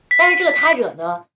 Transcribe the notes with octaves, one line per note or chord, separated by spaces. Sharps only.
B6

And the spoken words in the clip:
但是这个他者呢？